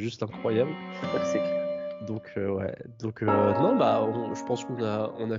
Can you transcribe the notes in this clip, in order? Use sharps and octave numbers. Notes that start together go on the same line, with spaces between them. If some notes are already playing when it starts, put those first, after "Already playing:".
F#3 C4
D5
A#3 C#4 D#5 G#5 A#5 E6